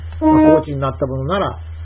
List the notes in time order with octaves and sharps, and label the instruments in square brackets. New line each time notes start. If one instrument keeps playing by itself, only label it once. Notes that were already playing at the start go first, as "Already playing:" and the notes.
[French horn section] D#4